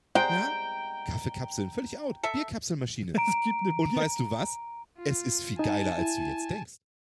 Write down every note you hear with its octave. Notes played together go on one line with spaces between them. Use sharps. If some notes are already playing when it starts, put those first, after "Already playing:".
G#3 C5 G5 A#5
A4 E5
A#5 D7
F4
D#4 G#5 A5
E4